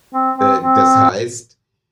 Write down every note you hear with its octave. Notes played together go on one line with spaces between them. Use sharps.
C4
C4
C4